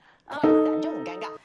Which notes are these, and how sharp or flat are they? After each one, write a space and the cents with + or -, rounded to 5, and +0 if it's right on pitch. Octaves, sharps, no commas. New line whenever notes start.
D#4 +0 A4 +5